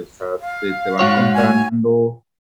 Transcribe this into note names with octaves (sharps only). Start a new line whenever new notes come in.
F5
G#2 F#4 C#5
G#5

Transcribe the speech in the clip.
O sea, te, te van contando